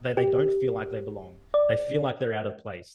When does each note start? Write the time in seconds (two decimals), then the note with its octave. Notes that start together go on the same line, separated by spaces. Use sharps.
0.17 G4
1.54 D5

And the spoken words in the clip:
They they don't feel like they belong. They feel like they're out of place.